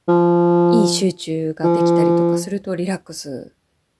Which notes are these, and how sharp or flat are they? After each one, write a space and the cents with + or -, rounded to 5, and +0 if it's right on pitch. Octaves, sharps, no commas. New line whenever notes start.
F3 -15
F3 -40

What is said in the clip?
いい集中ができたりとかするとリラックス